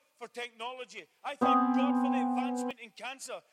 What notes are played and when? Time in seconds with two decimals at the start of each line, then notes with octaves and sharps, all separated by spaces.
1.41 B3 C4 G#5